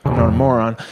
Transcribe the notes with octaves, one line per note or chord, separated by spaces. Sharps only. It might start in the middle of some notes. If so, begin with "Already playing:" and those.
C#3
C3
F2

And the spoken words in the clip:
I'm not a moron,